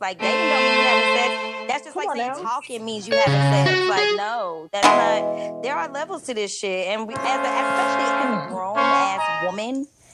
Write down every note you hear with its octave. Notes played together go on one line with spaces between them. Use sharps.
A3 C5
C#5
C#3
F#4
G#4
B2 E3 G#3
A3 C#4 C5 F5
A#3 C#4 C5 C#6
D#5 G#5 A#5